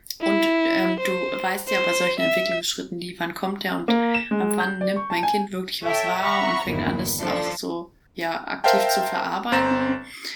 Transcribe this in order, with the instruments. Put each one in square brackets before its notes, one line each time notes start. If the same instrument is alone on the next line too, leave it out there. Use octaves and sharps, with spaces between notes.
[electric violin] E4
C5
C5
E5
[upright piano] A#3
E7
G#3
G6
D5
C#6
A5
G#5
[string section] A4 C#5 E5 G5
E5 F#5 A#5 B5 C#6
G1 E2 A#2 D#3 E4
F3 D4 A4
[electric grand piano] A#4 C5 E5 F5 G5 A5
G1 C4 A#5 A6 E7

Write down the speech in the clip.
Und ähm, du weißt ja bei solchen Entwicklungsschritten die, wann kommt der und ab wann nimmt mein Kind wirklich was wahr und fängt an, das auch so ja aktiv zu verarbeiten.